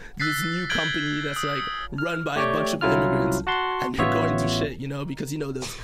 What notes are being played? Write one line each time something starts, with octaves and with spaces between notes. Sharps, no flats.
E6 F#6 A6 B6 C7
G6 G#6 D7 F#7 G7
D#6
F6
A3 G4 C#5 D5 G5
C2 F#3 C#4 E4 F4 F6
F#4 F#5 A5 C6
A1 B3 F4 C#5 E5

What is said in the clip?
this new company that's like run by a bunch of immigrants. And they're going to shit, you know, because you know this